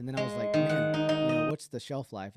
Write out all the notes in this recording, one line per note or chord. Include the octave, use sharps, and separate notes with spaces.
G#3
D#3
F#5
D#4
D#4
D#5